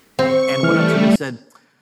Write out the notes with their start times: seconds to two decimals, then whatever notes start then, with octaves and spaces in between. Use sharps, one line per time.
0.19 C4 C#6
0.63 E3 G3 A3 F6